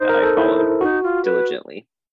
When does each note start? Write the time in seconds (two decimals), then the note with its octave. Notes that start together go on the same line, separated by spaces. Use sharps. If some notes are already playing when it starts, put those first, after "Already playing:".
Already playing: D#4 C5
0.09 A#4
0.23 A4
0.37 E4
0.81 D#4 F#4
1.03 F4
1.25 B4